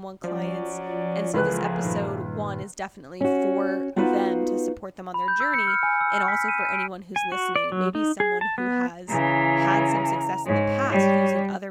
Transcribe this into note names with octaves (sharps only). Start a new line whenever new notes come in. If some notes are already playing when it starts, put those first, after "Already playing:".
F3 F#3 C#4 D5
C#2 A2 E3 G#3 A#3 G#4 B4 F#6
G2 A#2 D#3
C#4 F#4
B3 D#4 F4 F#4 B4 C5
B5
G6
E6
C#7
F6
G#5
E6
F6
B6
D#7
D#7
D7
G#5
F#4
D5
F#3
D#4
G#4
A5
B3
C#3 E3 A#5
G#2 C#5
G3 C#5